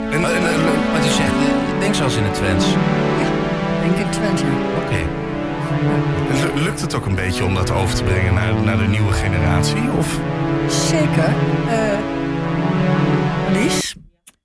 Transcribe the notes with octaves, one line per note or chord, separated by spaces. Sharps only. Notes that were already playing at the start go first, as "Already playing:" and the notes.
Already playing: A3 C#4
G3 B3
A3 C#4
A3 C#4
D3 F#3
E3 G3
F#3 A3
E3 G3
C#3 E3
D3
C#3 E3
D3
B2
A2
B2
A2
D3
C#3 E3
D3
C#3 E3
D3 F#3
D3 F#3